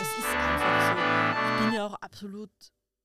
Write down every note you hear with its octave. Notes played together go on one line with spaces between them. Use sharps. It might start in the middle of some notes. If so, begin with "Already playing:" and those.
Already playing: A4
D2 D3 B3 D4
A2 E3 B3 D4 F#4
A2 E3 B3 D4 B4
B2 A3 D4 A5